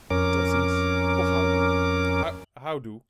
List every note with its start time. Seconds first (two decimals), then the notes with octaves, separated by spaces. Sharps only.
0.10 F2 C#4 A#4 D6